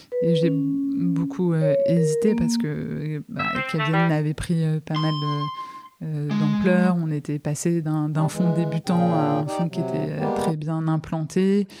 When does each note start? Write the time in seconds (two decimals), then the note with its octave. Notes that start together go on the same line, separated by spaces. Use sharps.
0.12 B4
0.43 C#4
1.61 C#5
1.97 A#4
2.28 A#3
3.40 E5
3.55 C4
3.77 A3
3.92 G3
4.96 C6
6.31 G#3
8.16 C3 G3 D4
8.32 E3 G#3
8.87 A#2 C#3 G#4 G5
9.47 D#4 G4 D5
9.68 C3 F#3
10.17 G3 G#3 A#3 B3 G4